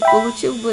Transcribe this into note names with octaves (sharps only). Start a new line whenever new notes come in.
E5 G5 B5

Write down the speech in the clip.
получил бы